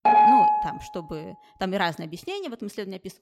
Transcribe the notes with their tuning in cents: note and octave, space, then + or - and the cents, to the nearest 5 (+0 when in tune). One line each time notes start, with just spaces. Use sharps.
G#5 +30